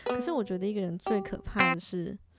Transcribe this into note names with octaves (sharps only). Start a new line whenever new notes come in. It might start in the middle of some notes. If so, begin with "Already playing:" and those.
B3 B4
G4
C4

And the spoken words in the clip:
可是我觉得一个人最可怕的是，